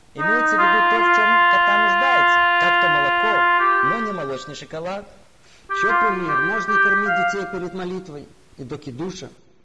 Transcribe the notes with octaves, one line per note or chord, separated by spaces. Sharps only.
D#4
F4
F4
F4
G4
G4
F4
G4
G4
F5